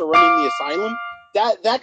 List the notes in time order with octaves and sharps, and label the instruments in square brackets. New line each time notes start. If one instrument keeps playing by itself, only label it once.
[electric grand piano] F5 D6 D7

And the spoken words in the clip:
are running the asylum. That, that